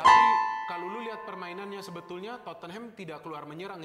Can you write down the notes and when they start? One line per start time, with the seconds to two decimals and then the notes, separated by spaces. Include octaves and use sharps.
0.05 A5 B5 C6